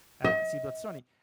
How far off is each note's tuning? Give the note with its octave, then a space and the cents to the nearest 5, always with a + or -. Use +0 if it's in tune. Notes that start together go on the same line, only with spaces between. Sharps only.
D#5 +40